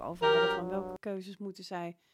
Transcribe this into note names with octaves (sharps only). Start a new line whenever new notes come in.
G2 F#3 G4 A#4